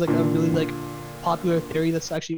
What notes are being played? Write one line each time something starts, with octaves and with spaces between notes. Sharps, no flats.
A#2 D3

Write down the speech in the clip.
like a really like popular theory that's actually